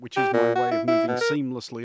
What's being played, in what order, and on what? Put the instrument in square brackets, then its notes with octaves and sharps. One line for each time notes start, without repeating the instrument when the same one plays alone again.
[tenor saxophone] G4
A#2
F#4
E4
E4
B2
A#4